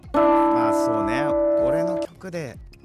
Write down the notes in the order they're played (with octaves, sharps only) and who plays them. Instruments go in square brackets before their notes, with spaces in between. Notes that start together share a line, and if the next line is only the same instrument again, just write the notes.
[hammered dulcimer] D4 E4